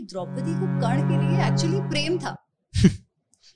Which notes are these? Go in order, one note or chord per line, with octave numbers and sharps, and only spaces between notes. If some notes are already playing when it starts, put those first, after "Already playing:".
C#3 F#3